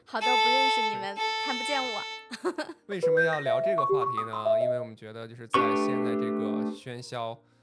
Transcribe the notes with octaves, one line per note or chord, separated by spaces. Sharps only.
A4
A4
B4
G6
A#6
E5
E5
C#6
G4
C#6
D#6
C6
E5
D#5
A3 D4 G4 B4 C#6